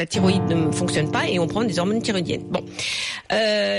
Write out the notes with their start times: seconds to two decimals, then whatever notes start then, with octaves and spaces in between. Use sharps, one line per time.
0.14 G2 A#2 D3 F#3